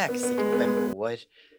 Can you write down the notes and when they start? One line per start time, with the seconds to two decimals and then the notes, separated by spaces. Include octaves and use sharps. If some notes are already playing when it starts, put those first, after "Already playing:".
0.08 B3
0.23 B3
0.38 G#3
0.53 B3
0.65 G#3
0.77 B3